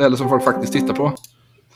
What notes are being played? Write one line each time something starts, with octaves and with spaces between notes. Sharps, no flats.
G4
C4
G3
C4
C4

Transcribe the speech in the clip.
eller som folk faktiskt tittar på.